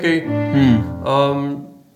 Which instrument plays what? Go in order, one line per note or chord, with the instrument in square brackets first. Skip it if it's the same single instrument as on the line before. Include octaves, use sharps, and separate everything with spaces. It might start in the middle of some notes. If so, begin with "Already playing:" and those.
[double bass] A2 [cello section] D4
[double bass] F2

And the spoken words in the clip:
Kaj. Hmm. Um,